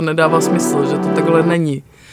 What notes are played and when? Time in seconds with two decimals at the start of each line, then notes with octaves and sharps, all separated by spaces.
0.20 D3 F#3 B3 E4 G4
1.05 D3 A3 E4 G4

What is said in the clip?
nedává smysl, že to takhle není.